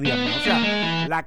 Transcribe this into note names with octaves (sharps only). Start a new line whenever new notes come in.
B3
D4
A#3
G#3
E3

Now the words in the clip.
días más. O sea, la